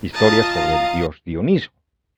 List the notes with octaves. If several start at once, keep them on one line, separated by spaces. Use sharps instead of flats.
F4 D#5 A5 A#5
D#5 F5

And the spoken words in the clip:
historia sobre el dios Dioniso.